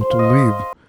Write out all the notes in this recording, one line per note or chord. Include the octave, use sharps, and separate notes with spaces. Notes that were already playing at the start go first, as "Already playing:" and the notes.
C5
F5
D#5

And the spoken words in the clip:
to live